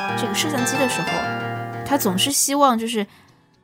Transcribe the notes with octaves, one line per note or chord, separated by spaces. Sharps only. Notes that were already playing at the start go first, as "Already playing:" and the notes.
Already playing: G3 G#5
A#2
A#2
A#2
C4 A5
G3 A5
C4 A5
G3 F5
A#2
A#2
A#2
A#2
A#2
A#2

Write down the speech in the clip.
这个摄像机的时候，他总是希望就是